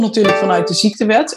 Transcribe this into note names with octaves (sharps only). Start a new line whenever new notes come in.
A3 G4 A4 D5